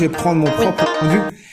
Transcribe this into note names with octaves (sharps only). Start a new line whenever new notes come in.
D#3 A#3
C#3 G#3 D#4
C#3 A#3 D#4 F4
D#4
D#3 A#3